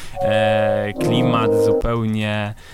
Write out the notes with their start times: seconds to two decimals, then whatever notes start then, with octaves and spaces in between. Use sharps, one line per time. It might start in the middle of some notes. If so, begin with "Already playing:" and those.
0.17 C#5 F#5
0.96 D3 D#3 F3 C4 F4 D5
1.39 B3 C4 D#4 A#4